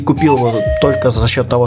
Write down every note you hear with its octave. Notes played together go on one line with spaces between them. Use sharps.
G5
A5
G5
F5
D#5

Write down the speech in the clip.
купил его только за счет того,